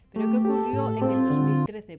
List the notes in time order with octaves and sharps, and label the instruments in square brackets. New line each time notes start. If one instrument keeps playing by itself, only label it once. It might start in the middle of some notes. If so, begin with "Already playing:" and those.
[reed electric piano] A3 [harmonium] G4
[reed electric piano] G4 [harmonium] A4
[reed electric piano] A2 [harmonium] A4
[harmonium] G4
[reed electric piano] C4 [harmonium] F4
[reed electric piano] D3